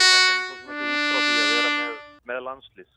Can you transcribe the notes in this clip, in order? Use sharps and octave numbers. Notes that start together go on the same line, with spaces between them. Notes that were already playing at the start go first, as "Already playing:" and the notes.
Already playing: F#4
D4